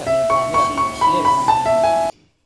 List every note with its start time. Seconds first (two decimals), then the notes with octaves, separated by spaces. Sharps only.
0.07 E5
0.30 C#6
0.54 C#6
0.77 C#6
1.01 B5
1.25 B5
1.48 A5
1.66 E5
1.83 G#5